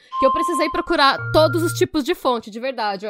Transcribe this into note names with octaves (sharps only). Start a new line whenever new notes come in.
C6
F6
A#2